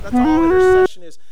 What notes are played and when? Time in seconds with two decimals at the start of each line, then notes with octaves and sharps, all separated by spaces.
0.12 B3
0.25 D#4
0.37 E4
0.50 F#4